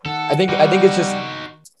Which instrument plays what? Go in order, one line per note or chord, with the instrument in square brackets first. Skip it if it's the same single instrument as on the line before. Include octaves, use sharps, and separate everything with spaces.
[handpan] D#3 [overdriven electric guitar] A4 [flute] F#5
[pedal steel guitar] G3 [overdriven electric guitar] D#4 F#4